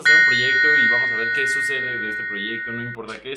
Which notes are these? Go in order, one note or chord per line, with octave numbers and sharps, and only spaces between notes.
F#6 A#6 C7